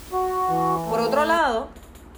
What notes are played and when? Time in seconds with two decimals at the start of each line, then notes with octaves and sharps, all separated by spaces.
0.13 F#4
0.49 E3
0.86 A3